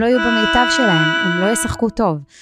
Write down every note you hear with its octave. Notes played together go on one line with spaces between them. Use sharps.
E4 F#6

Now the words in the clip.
לא יהיו במיטב שלהם, הם לא ישחקו טוב.